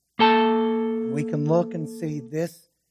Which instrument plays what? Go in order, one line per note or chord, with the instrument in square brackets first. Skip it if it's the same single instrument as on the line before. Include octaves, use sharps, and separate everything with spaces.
[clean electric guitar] A#3 A4 A5